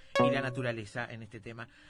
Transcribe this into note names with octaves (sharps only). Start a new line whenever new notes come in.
B2 C#5